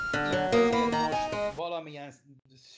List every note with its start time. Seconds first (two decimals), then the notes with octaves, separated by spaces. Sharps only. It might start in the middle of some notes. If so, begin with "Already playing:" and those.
Already playing: F6
0.13 D3
0.33 F#3
0.52 A#3 D#6
0.73 A#3 B5
0.92 D#3 A#5
1.12 D#4 G#5
1.32 G#3 D#5